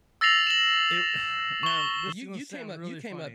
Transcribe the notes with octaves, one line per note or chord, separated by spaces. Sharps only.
E6 A6 A#6 C7 F7 F#7
E7 F#7
C#6 G7